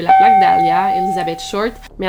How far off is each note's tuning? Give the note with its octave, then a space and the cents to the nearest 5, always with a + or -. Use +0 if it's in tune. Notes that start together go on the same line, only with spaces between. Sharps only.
G5 -35